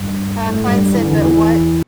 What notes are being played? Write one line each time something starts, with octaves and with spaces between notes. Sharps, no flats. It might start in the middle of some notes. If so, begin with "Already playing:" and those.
Already playing: G2 G3
A2 A3
G2 G3
G3
E3
D3
E2 E3
E2 E3